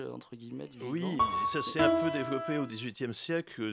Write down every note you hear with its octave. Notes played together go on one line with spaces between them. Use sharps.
C#6
E4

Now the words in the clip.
entre guillemets, du Oui, vivant. ça s'est un peu développé au XVIIIe siècle.